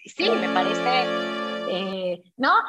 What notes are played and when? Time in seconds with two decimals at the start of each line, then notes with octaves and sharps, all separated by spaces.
0.21 F3 A3 C#4 D5